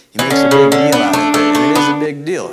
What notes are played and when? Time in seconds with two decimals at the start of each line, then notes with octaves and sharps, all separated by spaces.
0.19 E3
0.30 D3 C#4
0.51 C#3
0.72 D3
0.92 B3 D4
1.13 A3
1.34 A3
1.55 A3
1.75 B3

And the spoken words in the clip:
He makes a big deal out of it. And it is a big deal.